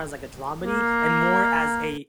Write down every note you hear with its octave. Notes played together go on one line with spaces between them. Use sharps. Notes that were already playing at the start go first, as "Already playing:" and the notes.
A#3